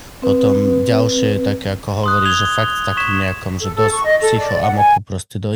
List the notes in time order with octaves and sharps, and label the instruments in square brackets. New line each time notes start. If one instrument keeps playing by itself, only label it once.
[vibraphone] C4 B4
[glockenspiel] C6 D#6 F#6
G#6 F7 G7
C#6 G#6 B6 E7
[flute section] A4
A4
C#6
D#5
A4
D5
F#5
G#5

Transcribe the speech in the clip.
Potom ďalšie také, ako hovorí, že fakt v takom nejakom, že dosť psychoamoku proste, do,